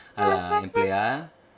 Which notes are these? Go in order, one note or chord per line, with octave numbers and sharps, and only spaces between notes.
G#4
G4
G#4
A#4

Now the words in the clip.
a la empleada.